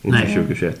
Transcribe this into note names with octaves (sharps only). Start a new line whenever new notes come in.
G#3
G#3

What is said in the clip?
Inför Nej. 2021.